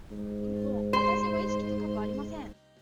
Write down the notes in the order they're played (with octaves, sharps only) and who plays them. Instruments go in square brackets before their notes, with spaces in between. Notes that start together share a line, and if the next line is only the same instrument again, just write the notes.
[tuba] G#2
[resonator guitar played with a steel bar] C5